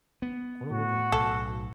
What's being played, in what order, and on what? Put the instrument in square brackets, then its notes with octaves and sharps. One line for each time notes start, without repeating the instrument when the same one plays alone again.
[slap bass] B3
[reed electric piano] A2 [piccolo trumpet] F#4
[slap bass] B1 [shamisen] A4